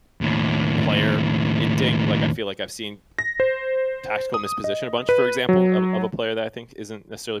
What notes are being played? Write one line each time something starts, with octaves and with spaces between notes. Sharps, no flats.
D#2 A2
A#6
C5
D#6
D#5
B4
F#3